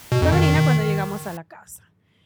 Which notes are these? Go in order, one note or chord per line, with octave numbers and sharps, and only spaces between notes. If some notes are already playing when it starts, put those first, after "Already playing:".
B2
F2
D#3
D#3